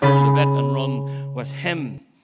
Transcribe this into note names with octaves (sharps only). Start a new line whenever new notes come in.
C#3 C#4 B5 A6